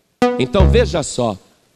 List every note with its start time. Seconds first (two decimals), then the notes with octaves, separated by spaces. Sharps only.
0.22 B3
0.60 C#2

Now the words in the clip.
Então veja só,